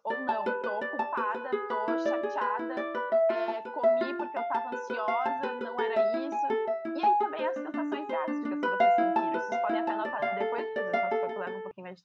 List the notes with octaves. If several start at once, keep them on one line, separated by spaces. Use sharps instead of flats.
D5
A5
B4
B4
D5
A5
B4
B4
G#4
B4
E4
D5
G#4
B4
E4
D5
B4
E5
F4
A5
B4
E5
F4
A5
F5
A5
B4
B4
F5
A5
B4
B4
A4
E5
E4
G#5
A4
E5
E4
G#5
G#4
C5
D4
D4
G#4
C5
D4
D4
B4
F5
E4
A5
B4
F5
E4
A5
D5
F5
A4
A4
D5
F5
A4
A4
A4